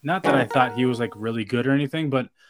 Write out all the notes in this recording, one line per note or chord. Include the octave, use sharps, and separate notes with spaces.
D3 E3 G#3 C#4 F#4 A#5
A#4 F#5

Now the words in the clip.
Not that I thought he was like really good or anything, but